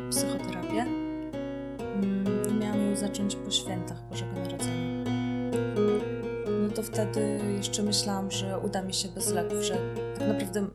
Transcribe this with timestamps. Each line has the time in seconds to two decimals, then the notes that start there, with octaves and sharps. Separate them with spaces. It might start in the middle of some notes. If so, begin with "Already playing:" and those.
Already playing: B2
0.16 C#4
0.39 B2 D#4
0.63 E4
0.70 D#4
0.77 E4
0.86 B2 D#4
1.33 B2 C#4
1.79 B2 A#3
2.02 G3
2.26 B2 G#3
2.49 B3
2.62 B3
2.73 B2 C#4
3.19 B2
3.65 A#2 D#4
4.13 A#2
4.36 C#4
4.59 A#2 B3
5.06 A#2 B3
5.52 A#2 A#3
5.76 G#3
5.88 B3
5.99 A#2 A#3
6.23 A#3
6.46 A#2 G#3
6.69 A#3
6.93 A#2 A#3
7.16 C#4
7.39 A#2 B3
7.86 A#2
8.33 A#2
8.80 A#2
9.19 A#3
9.26 A#2 G#3
9.50 G#3
9.73 A#2 A#3
9.96 A#3
10.20 A#2 C#4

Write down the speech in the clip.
psychoterapię, mm, i miałam ją zacząć po świętach Bożego Narodzenia. No to wtedy jeszcze myślałam, że uda mi się bez leków, że tak naprawdę